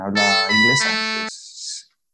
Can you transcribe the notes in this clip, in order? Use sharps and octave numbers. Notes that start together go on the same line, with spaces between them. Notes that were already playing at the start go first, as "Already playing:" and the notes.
A4
B5
A3